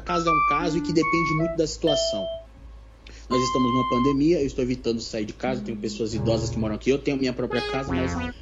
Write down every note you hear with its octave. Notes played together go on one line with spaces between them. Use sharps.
E6
D6
D4
C#6
E5
E5 G7
C6
G#3
D#1 A#2 C#3
G#4
F2
B3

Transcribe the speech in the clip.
caso é um caso e que depende muito da situação. Nós estamos numa pandemia, eu estou evitando sair de casa, tenho pessoas idosas que moram aqui, eu tenho minha própria casa, mas